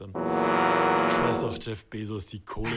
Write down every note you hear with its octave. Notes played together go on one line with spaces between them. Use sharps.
E2 A#2 F#3 A#3